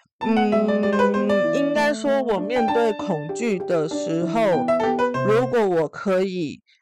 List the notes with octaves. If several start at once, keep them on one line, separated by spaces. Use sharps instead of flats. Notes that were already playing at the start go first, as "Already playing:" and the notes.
B3 A5
F#5
G3 E5
D5
G4 D5
C5
B4
B3 C5
D5
E3
A3
A3
D4
G5
D4 A5
D4
G4
G4
D4
E3
B3 G5
E5
A4
B3 G4
B4
C3 C5